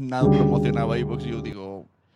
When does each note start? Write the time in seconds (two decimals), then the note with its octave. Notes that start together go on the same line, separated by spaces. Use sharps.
0.21 D2 C#3 G3